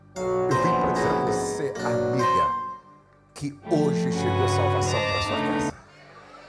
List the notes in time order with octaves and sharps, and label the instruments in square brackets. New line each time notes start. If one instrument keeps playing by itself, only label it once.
[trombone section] B1 F#3 F#4 [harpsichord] F5
[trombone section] A#1 F#2 B3 [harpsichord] C5 A#5
[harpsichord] C#2 E4 A#5
G#2
[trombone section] B2 F#3 [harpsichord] A#3 D4
[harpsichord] C5 A#5 C6
[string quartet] F3 G3 A3
G2 C#3 F#4 B4 F#5 G#5
C5 D#5 A5 A#5 D6
C#3 A3 B3 D4 D#4